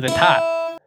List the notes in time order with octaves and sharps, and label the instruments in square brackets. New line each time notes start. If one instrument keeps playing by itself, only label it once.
[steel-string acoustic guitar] E4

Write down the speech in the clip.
the top.